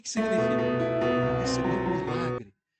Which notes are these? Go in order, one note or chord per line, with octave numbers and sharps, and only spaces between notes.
A3
B2
B2
E4
B2
C2
C4
F#3
F#3
B2